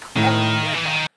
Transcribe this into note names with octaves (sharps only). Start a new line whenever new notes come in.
A2 D#3
E3
D#3